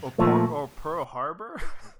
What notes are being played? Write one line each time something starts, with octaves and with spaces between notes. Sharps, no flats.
A#2 F3 A3